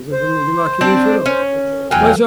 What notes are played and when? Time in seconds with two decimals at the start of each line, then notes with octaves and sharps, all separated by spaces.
0.12 C5
0.81 C4 D4 D5
1.26 C#4
1.91 E2 F#3 F4 G5 G#5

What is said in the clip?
אתם יודעים מה הכינוי שלו? מוישה